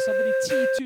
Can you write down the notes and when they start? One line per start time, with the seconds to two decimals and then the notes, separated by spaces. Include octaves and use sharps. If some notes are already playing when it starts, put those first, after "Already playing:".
Already playing: C5
0.49 C5